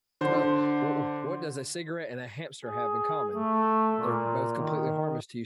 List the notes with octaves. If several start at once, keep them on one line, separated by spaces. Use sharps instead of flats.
D3 C5
G#4
A3
A#2
D#3